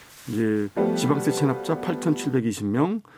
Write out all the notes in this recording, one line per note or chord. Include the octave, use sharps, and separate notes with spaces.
F3 G3 A3 B3 F#4 G4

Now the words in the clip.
이제 지방세 체납자 8,720명,